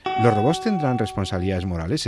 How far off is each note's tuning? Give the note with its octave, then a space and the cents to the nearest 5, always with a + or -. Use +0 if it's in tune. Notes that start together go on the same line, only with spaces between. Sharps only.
F#4 +30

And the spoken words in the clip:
¿Los robots tendrán responsabilidades morales?